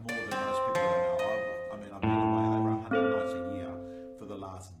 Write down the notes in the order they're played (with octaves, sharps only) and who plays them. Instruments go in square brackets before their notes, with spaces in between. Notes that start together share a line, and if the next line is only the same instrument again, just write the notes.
[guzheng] D5
C4
F3
D#5
[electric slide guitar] A2
[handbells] C4 A4 C5